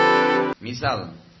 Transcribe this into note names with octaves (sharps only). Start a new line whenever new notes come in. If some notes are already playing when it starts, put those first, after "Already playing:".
Already playing: D3 F3 C4 G4 A4 B4